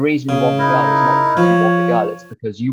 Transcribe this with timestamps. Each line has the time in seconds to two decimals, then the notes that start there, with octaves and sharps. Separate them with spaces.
0.29 C#3
0.59 D#4 E4 A#4
1.37 F3 C#5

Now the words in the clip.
reason you want the girl is not because you want the girl, it's because you